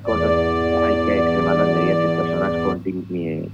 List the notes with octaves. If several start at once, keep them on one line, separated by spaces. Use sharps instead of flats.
E2 D5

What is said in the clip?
cosas, hay que extremar las medidas en personas con, eh,